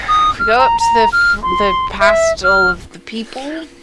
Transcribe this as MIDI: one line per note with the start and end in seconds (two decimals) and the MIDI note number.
0.08 0.31 87
0.39 0.54 89
0.59 0.77 82
0.80 1.09 82
1.13 1.32 89
1.43 1.86 84
2.01 2.32 76
2.44 2.70 89